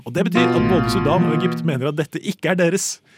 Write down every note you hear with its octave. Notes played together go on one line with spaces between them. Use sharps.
F3
B2 F4
A1 A3
E3 A#3